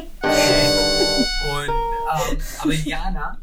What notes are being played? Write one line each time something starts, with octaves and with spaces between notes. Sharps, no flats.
G2 D3 D#3 F#5
A#4